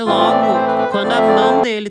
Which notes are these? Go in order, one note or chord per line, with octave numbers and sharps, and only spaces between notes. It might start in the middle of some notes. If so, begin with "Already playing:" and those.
A2 E3 A3 C4 F4
F4
D5
E5
C5
B4
B4
C5
F2 D3 F3 A3 C4 D5
E5
D5
C5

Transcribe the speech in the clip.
logo, quando a mão dele